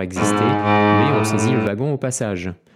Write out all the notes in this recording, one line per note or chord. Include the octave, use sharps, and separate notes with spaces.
G#2
G#2
A2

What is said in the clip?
exister, mais ont saisi le wagon au passage.